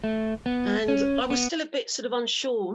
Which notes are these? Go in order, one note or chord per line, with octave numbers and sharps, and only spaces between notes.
A3
B3
C#4
B3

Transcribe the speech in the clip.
And I was still a bit sort of unsure.